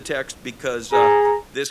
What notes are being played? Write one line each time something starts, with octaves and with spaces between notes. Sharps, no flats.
G#4 A#5